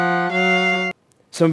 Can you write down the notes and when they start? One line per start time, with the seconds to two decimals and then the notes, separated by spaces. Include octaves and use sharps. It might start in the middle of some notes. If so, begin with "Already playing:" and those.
Already playing: F3 F#5
0.32 F#3 F5